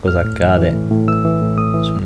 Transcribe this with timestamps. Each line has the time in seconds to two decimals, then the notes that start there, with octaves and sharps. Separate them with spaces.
0.08 A2 F6
0.24 A2
0.41 E3
0.58 E3
0.74 A2
0.91 A2
1.08 E3 E6
1.25 E3
1.41 A2
1.58 A2 D#6
1.74 E3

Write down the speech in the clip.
cosa accade su,